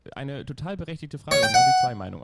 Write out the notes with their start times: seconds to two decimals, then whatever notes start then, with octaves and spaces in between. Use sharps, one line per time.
1.31 C#5
1.43 G5
1.54 F#5